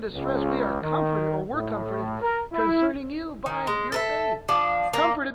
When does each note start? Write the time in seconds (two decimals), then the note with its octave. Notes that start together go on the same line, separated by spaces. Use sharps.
0.13 C#2
0.82 D#3
1.53 A2
2.22 A#4
2.53 E4
3.46 D#3
3.67 G#3
3.92 A4 A#4 E5
4.49 F3 D4
4.93 A#3